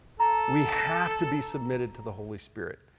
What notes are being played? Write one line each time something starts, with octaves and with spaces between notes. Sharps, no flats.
A4 A#5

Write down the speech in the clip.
We have to be submitted to the Holy Spirit.